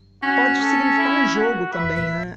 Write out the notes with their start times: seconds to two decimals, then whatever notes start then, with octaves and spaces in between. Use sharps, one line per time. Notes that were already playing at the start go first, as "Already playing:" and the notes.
0.23 C#4 F#4
0.61 A4
0.98 E4
1.36 F#4
1.73 B4 E5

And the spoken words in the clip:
pode significar um jogo também, né?